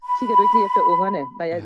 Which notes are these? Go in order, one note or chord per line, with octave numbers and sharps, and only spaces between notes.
B5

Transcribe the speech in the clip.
kigger du ikke lige efter ungerne, når jeg, ja.